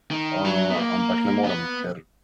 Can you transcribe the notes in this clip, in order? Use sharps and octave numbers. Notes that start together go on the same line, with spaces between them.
D#3
F#3
B3
A#3
B3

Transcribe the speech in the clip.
uh, ampak ne morem, ker